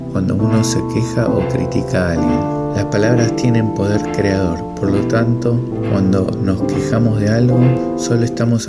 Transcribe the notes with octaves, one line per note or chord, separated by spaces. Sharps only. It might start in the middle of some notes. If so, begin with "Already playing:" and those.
Already playing: C3 E3 B3 E4
B2 A3 E4
C3 F3 C4 F4 B4
D3 A3 D4 F4
E3 G3 D4 F4 A4
A3 D4 F4 A4
B2 A3 E4 G4 B4
A2 G3 B3
D3 G3 C4 G4 C5
E3 B3 F4 A4 C5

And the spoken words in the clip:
cuando uno se queja o critica a alguien. Las palabras tienen poder creador, por lo tanto, cuando nos quejamos de algo, solo estamos